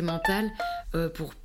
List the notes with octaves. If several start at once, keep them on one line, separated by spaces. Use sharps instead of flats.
E5
A5
F5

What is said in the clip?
mentale pour,